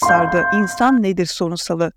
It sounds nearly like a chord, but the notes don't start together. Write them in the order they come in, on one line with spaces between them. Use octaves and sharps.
C6 F5 G6